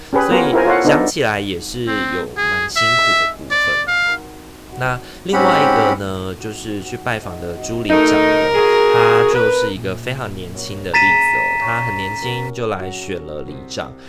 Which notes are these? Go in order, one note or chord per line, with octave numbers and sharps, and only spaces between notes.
C#4 G4 G#4 B4
B3 F4 G4 A#4 C#5
E4 F4 A#4 C5 G#5
F4 A4 C#5 F5 F#5
B3 D4 D#4 A4
C4
G#4
E5
D5
F5
G#2 C4 C#4 G4 F#5 B5
A3 D#4 A#4
F#4 G#4
B4
A#5 A6 B6 D#7 E7